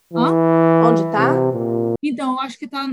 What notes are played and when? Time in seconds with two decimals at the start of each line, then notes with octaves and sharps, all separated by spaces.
0.14 E3
1.18 C3
1.53 A#2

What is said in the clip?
Hã? Onde tá? Então, eu acho que tá.